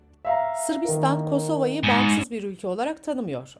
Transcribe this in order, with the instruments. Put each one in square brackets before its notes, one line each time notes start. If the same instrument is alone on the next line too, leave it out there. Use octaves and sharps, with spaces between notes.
[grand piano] E5 F5 A#5
D#3 A#3
[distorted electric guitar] G#2 [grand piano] B5 C#7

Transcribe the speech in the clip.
Sırbistan, Kosova'yı bağımsız bir ülke olarak tanımıyor.